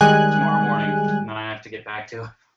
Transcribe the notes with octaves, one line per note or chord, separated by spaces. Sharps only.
D#3 G3 G#3 G#5 F#6